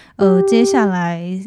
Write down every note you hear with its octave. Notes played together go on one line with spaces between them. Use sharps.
G4